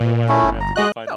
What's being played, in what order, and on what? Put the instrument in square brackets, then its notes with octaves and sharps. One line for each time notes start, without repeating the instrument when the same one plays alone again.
[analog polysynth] A#2
[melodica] A3 C#4 E4
[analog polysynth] G1
[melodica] A#5
[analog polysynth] G#3 D#5 F#6 [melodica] F#4